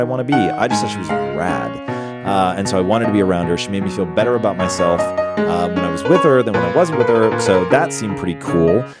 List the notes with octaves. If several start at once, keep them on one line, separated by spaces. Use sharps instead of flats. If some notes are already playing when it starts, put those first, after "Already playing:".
Already playing: D#3
D#3 F#5
G#2 G#5
G#3 F5
C#4
B2
B2
B2
F5
B2 D#5
B2
F#3
B2
F#2 C#5
C#5
F#2 D#5
D#5
G#3
C#4
B4
C#4 C#5
A#2 B4
A#2 A#4
B4
A#4
B4
A#4
A#2 B4
A#4
B4
A#4
C#3 A#4
C#3
C#3 C#5
D#5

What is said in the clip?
I want to be. I just thought she was rad. Uh, and so I wanted to be around her. She made me feel better about myself um, when I was with her than when I wasn't with her. So that seemed pretty cool.